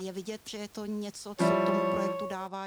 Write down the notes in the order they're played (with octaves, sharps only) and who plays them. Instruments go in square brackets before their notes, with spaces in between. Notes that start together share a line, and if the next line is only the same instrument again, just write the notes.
[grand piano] F3 G3 E4 [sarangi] C#5